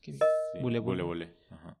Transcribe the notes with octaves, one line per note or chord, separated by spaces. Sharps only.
A#4 D#5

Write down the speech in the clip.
¿qué vimos? Sí. Bule, bule. bule, bule. Ajá.